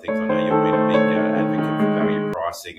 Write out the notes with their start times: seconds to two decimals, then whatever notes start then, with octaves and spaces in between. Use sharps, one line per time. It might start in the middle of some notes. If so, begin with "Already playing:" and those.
0.08 A3 C#5
0.29 D#3 C5
0.51 D#3 A4
0.73 A3 C5
0.94 A3 C#5
1.15 D#3
1.36 D#3
1.58 D#3
1.80 G#3
2.01 G#3